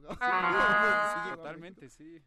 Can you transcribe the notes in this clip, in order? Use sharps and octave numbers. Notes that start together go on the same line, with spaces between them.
B3
F#3
F3
G#3